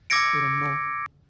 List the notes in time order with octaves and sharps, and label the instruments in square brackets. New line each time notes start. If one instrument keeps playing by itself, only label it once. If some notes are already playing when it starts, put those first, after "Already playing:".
[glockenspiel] D6 E6 G#6 A#6 C#7 D7